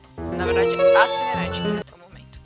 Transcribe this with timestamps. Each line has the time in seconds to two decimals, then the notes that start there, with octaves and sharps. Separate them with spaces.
0.18 E2
0.32 F3
0.46 A#4
0.65 E6
0.79 C#5
0.98 A5
1.10 A5
1.21 E6
1.34 F2
1.51 F#6
1.65 G#3